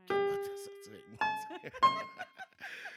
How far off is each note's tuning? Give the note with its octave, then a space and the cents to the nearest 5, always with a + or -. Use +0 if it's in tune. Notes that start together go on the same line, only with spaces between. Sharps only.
G4 +30
A5 -40
C6 +30